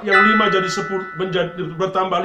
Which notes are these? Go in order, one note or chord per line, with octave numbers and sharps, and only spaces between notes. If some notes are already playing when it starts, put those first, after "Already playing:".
D#6 E6 F#6 A6 B6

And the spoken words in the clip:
yang lima jadi sepuluh, menjadi, bertambah